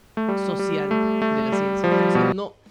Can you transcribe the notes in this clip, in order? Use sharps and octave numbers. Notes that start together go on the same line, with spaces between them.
A3
G3
G3
A3
A3
G3
F3
G3
F3
B2